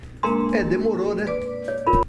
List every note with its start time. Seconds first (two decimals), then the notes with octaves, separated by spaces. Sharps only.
0.23 G#3 A#3 D4 A#4 A#5 C6
1.27 B4 D5 D6
1.68 C#5
1.87 F4 A#4 B5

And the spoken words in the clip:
É, demorou, né?